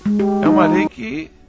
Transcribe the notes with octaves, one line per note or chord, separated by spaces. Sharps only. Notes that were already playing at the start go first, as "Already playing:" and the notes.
G#3
G4
D#4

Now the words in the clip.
é uma lei que